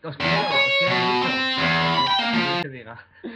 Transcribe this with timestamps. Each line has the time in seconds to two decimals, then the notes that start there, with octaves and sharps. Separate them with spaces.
0.20 E2
0.36 G#5
0.51 C#5
0.87 B2
1.22 C4
1.58 E2
1.94 B5
2.07 G5
2.19 A#3
2.33 F3